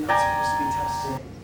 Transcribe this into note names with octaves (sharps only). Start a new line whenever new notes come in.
D5 G5 G#5 A#5